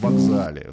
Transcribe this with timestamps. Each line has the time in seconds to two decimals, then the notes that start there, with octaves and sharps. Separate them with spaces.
0.04 G3
0.06 C#3
0.09 C4